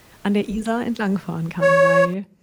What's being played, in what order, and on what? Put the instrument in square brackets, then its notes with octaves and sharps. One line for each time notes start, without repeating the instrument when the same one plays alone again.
[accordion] C#5